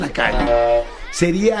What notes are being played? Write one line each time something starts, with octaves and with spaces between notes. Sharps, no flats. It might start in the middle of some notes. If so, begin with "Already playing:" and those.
A#2
F2
B2
F#2
A#2